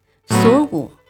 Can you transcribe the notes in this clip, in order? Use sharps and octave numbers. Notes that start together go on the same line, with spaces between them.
A2 F#3 B3